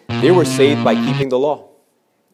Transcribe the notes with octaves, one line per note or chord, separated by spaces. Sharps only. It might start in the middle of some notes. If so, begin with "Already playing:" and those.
A#2
C3
C3
A#2
A#2
C#3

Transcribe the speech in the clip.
they were saved by keeping the law,